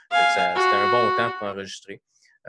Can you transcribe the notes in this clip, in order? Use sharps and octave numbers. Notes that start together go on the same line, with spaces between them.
F5 G#5
F#4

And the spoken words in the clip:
Fait que ça- C'était un bon temps pour enregistrer.